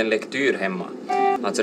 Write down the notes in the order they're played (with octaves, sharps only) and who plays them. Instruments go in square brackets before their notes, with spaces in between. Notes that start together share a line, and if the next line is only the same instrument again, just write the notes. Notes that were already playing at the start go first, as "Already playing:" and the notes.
[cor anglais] G4 [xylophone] F#5